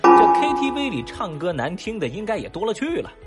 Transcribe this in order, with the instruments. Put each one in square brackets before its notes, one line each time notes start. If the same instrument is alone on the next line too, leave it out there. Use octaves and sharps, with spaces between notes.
[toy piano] C#4 F4 G#5 A5 B5 D6